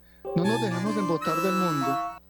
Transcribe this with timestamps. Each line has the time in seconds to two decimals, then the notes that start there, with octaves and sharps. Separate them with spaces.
0.25 G4 C5 C#5
0.44 B2 E4 G#5 A5
0.71 G#3 D5
0.85 D4 C5 D5
1.22 E3 C5 E6 F#6 A#6
1.81 F5 A#5 C#6